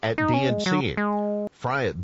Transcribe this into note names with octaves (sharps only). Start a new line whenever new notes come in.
D#4
C#4
G#3
F#3
G#3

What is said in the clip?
at DNC. Friant